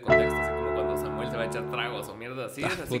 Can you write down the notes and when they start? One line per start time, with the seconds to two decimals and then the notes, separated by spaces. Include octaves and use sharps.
0.08 D2 E5 B6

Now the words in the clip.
contexto, así como cuando Samuel se va a echar tragos o mierda así, es así